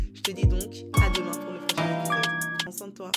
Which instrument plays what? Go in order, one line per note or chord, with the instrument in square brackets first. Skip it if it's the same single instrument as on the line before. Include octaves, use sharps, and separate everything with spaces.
[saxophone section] A#3 C#4 D4 [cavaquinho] C#6
[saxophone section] G2 F5 [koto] E3 [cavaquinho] D#4
[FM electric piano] D6 G#6